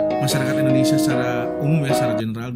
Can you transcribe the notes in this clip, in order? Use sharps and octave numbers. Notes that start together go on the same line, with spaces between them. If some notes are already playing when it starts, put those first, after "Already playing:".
Already playing: G#2 D#3 G#3 D#4
F#4
G#2 D#3 G#3 D#4 F#4
F4
F2 C#3 F#3 B3 D#4
F2 C#3 F#3 B3 D#4 F#4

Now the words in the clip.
masyarakat Indonesia secara umum ya secara general.